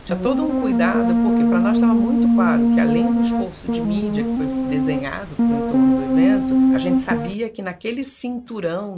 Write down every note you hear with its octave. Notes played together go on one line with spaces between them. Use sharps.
F#3
C4
C4
A#3
A#3
A#3
G#3
G#3
A#3
C4
A#3
C4
A#3